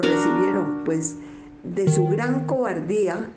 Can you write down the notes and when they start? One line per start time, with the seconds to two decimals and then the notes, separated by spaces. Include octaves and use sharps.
0.03 D4 F#4 A#4
1.87 D#3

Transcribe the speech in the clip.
recibieron, pues de su gran cobardía,